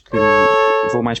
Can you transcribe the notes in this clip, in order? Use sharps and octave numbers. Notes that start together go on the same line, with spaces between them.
A4 C#5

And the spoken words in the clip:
que vou mais